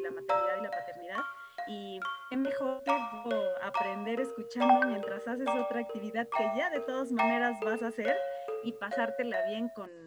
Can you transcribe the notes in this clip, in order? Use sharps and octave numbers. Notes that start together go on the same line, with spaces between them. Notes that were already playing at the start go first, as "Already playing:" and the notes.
Already playing: G4
D5 F5 A#5 E6
F5
C#6 F6
F5
C#6 F6
C#5
F5 A#5 D6
C#5
F5 A#5 D6
A#4
D5 G5 A#5 D6
A#4
D5 G5 A#5 D6
A#4
E5 G5 A#5 D6
A#4
E5 G5 A#5 D6
A4
C#5 F5
A4
C#5 F5
E5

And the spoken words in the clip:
la maternidad y la paternidad. Y qué mejor que aprender escuchando mientras haces otra actividad que ya de todas maneras vas a hacer y pasártela bien con,